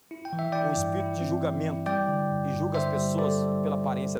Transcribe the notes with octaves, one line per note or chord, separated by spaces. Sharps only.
E4
G5
E3
E5
E4 D5 G5
G2
E4
C4
E3
E4
G3 D5 G5
D3
G2
G2
D3 C5 E5
G3
G3 A4 D5
G3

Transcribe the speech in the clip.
um espírito de julgamento e julga as pessoas pela aparência